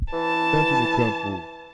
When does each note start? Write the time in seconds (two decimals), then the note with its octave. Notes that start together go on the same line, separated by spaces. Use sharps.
0.13 E3 A5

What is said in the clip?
Tanto no campo